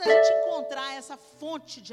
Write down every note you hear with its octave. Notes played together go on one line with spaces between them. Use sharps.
A4 D5 E5